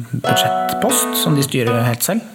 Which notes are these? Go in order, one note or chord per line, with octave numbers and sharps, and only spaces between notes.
F#3 B3 E5
A3 B3 D#4
B3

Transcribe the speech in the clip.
budsjettpost som de styrer helt selv.